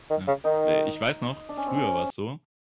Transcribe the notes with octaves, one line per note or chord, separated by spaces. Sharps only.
D#3
C#3
D#3 D#4
D4
C#4
C4
C#4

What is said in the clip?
Ja. Ich weiß noch, früher war es so,